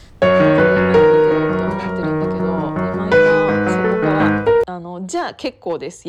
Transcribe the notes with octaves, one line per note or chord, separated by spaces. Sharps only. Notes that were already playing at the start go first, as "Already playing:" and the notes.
F#2 C#5
D#3
F#2 B4
F#2
D#3 A#4
D#3
D#3
F#2
G3
F#2
D#3
F#2
F#2
D#3
F#2
F#2
D#3 B4
D#3
G#2
F#3
A3
D#3
G#2
A#4